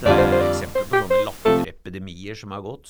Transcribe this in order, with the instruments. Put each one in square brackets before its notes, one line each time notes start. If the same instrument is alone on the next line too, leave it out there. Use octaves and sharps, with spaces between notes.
[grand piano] F2 D3 G3 D4 F4 [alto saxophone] D5
[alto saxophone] C5
C5
D5
C5
G4
C5
[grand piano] C3 F3 A3 [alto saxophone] A4